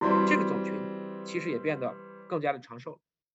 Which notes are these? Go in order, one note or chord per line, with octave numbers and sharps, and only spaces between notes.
E3 G3 C4 E4 F#4 C6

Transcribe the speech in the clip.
这个种群。其实也变得更加的长寿。